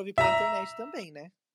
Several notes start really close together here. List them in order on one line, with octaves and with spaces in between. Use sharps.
E5 A#5 E6